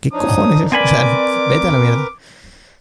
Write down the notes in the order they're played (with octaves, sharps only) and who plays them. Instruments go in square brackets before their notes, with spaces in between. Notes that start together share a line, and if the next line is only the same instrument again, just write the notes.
[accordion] F3 D4 D#4 [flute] C#5 [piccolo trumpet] D#6
[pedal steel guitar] C4 G#5 B5 [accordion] A#4 B4 [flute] D5 [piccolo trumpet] D6